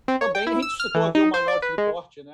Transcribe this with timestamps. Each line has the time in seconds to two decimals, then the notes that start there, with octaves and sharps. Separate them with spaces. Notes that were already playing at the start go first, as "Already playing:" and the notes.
0.08 C4
0.21 C#5
0.35 G5
0.47 E4
0.62 E6
0.80 F6
0.94 E3
1.15 D#4
1.34 C5
1.48 D5
1.62 B4
1.78 G#3